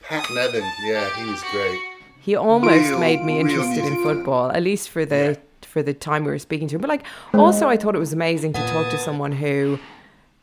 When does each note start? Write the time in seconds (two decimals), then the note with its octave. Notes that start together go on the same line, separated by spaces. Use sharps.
0.19 D#6
0.61 A5
0.96 G4
1.43 F#4
2.63 F4 D7
7.34 G#3
8.54 A#2 B3 F#5 A5 D#6 G#6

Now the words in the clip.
Pat Nevin. Yeah, he was great. He almost real- made me interested in music fan. football, at least for the Yeah. For the time we were speaking to him. But like, also, I thought it was amazing to talk to someone who